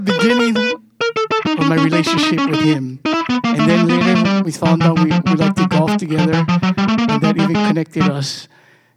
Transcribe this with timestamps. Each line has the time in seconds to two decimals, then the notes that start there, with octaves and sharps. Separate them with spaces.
0.10 B4
0.19 A#4
0.30 B4
0.40 A#4
0.56 B4
1.01 A#4
1.17 A4
1.32 A4
1.47 D#4
1.61 C#4
1.77 C#4
1.93 D#4
2.07 E4
2.18 D4
2.23 D#4
2.38 C#4
2.54 D#4
3.06 D#4
3.14 E4
3.30 B3
3.45 A#3
3.59 A3
3.70 G#3
3.75 A3
3.89 B3
4.01 A3
4.05 A#3
4.15 A3
4.25 G3
4.65 F3
4.81 E3
4.96 F3
5.11 F3
5.26 F#3
5.41 G3
5.58 F#3
5.72 F3
5.88 G#3
6.18 F3
6.33 E3
6.49 F3
6.63 F#3
6.78 G3
6.88 A3
6.98 A#3
7.09 A3
7.24 G#3
7.39 G3
7.55 G#3
8.01 F#3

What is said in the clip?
beginning of my relationship with him. And then later, we found out we, we like to golf together, and that even connected us.